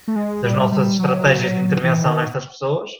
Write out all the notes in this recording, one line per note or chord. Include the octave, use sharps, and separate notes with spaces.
A3
G#3
G3
G3
F#3
E3
D#3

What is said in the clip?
das nossas estratégias de intervenção nestas pessoas.